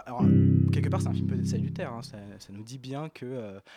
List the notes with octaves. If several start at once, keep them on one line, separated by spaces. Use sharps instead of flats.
G2 C3 E3 G3